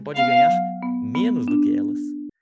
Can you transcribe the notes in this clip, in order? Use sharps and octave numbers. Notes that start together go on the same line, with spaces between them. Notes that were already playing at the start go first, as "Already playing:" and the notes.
Already playing: G#3
B3 F5
F#3
B3
B3
D4